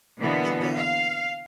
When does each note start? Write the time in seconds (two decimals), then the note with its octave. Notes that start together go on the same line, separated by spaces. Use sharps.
0.19 B2 D3 E3 A#3 B3
0.75 F5